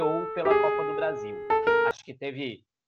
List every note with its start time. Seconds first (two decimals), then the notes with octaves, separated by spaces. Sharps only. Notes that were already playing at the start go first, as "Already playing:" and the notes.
Already playing: A4
0.45 G4
0.51 G#4
1.50 A4
1.67 A#4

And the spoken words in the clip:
ou pela Copa do Brasil. Acho que teve